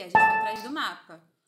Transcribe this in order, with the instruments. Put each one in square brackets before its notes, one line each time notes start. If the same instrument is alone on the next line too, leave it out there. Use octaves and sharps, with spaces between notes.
[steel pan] A5